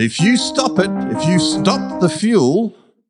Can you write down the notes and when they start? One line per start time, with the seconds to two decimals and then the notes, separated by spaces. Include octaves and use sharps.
0.19 C4
0.39 D#4
0.57 D#3
0.76 G3
0.96 C4
1.15 D#4
1.33 D#3
1.52 G3
1.72 C4
1.90 D#4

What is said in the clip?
if you stop it, if you stop the fuel,